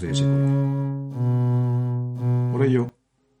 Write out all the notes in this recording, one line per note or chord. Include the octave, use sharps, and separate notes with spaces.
C#3
B2
B2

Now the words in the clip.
de ese color. Por ello,